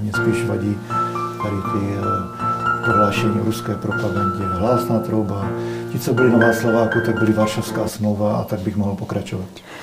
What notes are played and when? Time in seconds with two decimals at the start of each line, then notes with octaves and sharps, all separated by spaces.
0.14 A#2 F3 F6
0.89 A#2 F3 E6
1.15 D6
1.40 C6
1.65 A#2 F3 D6
2.03 E6
2.40 A#2 F3 E6
2.60 E6
2.66 F6
2.83 F6
2.90 E6
3.15 A#2 F3
3.90 A#2 F3 F6
4.16 E6
4.41 E6
4.66 A#2 F3 E6
5.42 A#2 F3
6.17 A2 F3 F6
6.41 G6
6.67 F6
6.92 A2 F3 G6
7.17 F6
7.42 C6
7.68 A2 F3